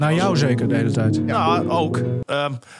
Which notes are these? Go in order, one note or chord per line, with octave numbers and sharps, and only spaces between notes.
A#2 G#3 B3 F#4
C#3 F3 G#3
G#2 D#3 A#3
G#2 F3 B3 F4 G#4
B2 G#3 B3 F#4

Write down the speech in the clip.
Was- jou zeker de hele tijd. Nou, ook. Ehm,